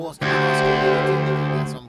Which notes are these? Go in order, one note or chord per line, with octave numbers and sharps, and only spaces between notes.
D2 G4 C5